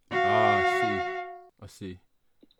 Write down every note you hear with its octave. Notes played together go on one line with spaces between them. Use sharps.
F#4 F5